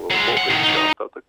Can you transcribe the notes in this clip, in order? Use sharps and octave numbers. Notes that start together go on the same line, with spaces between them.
F#3 G#3
F#5
A2 D#3
F#3 D#4
D#4